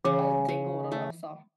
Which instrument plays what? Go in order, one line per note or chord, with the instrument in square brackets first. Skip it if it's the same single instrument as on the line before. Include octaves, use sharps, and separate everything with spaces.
[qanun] C#3 [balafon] E3
[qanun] C#3
A3